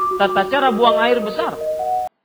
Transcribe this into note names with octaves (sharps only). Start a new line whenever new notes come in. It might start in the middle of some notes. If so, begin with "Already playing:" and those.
Already playing: F#4 D6
F#4
D6
F#4
A#4
D#5
A#4
A#4
A#4
D#5
F#5